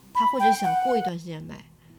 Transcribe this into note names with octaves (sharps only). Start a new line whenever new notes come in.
B5
G5
F#5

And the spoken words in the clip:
他或者想过一段时间买，